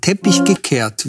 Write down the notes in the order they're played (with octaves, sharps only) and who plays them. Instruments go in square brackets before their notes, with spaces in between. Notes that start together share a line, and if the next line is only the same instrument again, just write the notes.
[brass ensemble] F3 C#4 F4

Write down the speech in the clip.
Teppich gekehrt